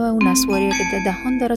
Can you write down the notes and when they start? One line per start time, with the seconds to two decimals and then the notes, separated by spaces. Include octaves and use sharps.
0.21 C4
0.50 A5 D#7
0.71 A5 G#6 C#7 D7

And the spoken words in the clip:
و اون نسواری را که در دهان داره